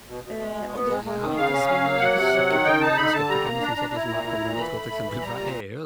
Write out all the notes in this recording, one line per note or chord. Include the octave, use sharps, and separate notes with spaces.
B2
B2
G#3
B2
B3
G#3
G#3
D#3
C#3 F5
C#4
F#3
A#3
F#3 F#5
C3
F#3
D#3
D#4 G5
D#4 A5
D3 B5
D3 A5
G3 A#5
A#3
D4
D4
E4
A#2
E4
A#2
E3 B5
A3
A3
E3
G3 A#5
A#2